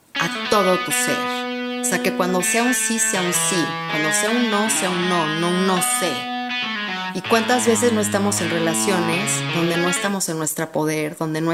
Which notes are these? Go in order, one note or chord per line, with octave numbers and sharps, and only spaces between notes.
C#4
B3
A3
B3
B3
A3
D#3
E3
G#3
A3
C#3
D#3
E3
F#3
G#3
B3
B3
A3
G#3
F#3
A2
G#2
A2
C#3
D#3
E3
C#4
C#4
A3